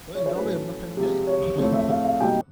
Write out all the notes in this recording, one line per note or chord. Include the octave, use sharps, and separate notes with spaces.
C#5
C5
A2 F#3 A3 C#4 B4
C3 F3 G#3
C#5
A2 F3 A3 C4 C#5
E5
F5
F5
B2 G3 A#3 D#4 G5